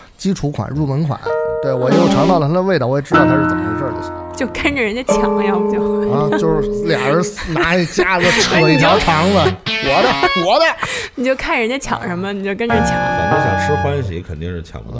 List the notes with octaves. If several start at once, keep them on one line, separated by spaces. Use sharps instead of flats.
A#4 D#5
G3 C#4
F2 F3 D#4 E6 F#6
G#3 A4 D5
A#3
B1
A5
F#2
A3
C#3
C#5
B1 C3 F3 A#3 D4 G#5
F#2 D#3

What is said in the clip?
基础款、入门款，对我又嗯尝到了它的味道，我也知道它是怎么回事儿就行了就跟着人家抢，要不就啊。就是俩人拿一夹子扯一条肠子，我的， 我的。你就看人家抢什么，你就跟着抢。反正想吃欢喜，肯定是抢不到。